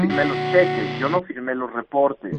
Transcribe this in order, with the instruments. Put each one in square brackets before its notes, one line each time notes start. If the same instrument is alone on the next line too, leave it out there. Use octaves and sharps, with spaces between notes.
[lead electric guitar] A#2 D3 [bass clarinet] F#4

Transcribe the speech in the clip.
firmé los cheques, yo no firmé los reportes.